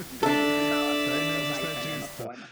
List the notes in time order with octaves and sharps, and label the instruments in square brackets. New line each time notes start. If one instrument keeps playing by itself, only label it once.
[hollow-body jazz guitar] D4 A4 [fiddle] D5 E5